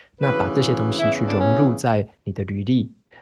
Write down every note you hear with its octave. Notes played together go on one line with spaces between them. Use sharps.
D2 C#3 E3 B4
E2 C#3 E3 E4
D4
C#4